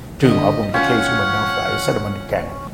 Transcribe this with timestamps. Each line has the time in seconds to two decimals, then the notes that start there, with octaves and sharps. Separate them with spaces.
0.22 D3 G4 D#5
0.74 C#4 F4 F#5 G5 F6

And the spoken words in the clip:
trường hợp của mình, cái case của mình nó phải settlement càng